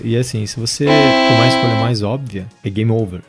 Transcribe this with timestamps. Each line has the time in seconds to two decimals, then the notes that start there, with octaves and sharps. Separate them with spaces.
0.87 C4 E4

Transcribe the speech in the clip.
E assim, se você tomar a escolha mais óbvia, é game over.